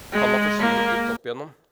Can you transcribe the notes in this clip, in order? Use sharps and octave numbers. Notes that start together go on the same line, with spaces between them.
G#3
A#3